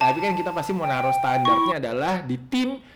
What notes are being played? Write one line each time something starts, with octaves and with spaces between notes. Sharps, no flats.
A5
G5
E4 C#6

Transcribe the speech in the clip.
Tapi kan kita pasti mau naruh standarnya adalah di tim